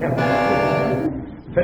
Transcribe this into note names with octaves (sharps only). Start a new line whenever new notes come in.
C3 B3 D4 F#4 F5 G#5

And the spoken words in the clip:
é a mesma coisa. Não